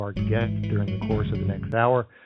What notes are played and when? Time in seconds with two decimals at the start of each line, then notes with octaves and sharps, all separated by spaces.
0.16 G#1 G#2 F#3
0.40 E3
0.63 E3
0.88 F#3
1.02 A3
1.10 G#1 F#2 C#3 G#3
1.35 F#3